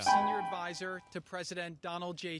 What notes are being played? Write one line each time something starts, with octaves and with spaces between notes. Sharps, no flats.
G5 G#5 B5